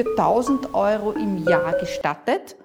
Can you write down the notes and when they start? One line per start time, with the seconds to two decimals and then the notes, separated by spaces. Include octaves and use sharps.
0.06 A4
0.47 C#6
1.16 D#4
1.47 C5
1.72 C#5